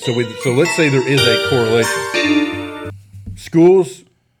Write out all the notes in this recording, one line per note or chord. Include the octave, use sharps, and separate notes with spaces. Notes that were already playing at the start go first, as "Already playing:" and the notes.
A#4 B4
C#6 C7
E4 A5 A#5
G4 A#4 D5 F6 F#6
A5 A#5 C6 C#6 G6 A6
D4 D#4 F4 A4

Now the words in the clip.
So we, so let's say there is a correlation. Schools